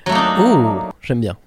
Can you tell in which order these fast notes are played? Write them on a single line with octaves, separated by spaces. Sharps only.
F#3 A3 A#3 D#4 D4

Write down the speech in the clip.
Oh, j'aime bien.